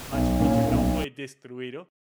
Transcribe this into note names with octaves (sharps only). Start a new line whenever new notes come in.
B1
A#2 A#3 C#4
B1